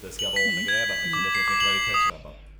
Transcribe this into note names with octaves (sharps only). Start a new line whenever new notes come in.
F#7
B6
G#6
D6
C7
D6
F#7
D#6